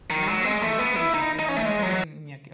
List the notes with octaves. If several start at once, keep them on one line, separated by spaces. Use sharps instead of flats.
D#3
F#3
G#3
A3
B3
E4
D#4
D#4
C#4
A3
G#3
F#3